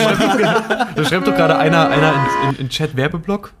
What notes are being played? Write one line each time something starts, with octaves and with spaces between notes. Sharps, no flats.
C#4 F#5
G#3 F4 B4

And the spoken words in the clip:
Da schreibt doch gerade einer, einer in, in, in Chat Werbeblock.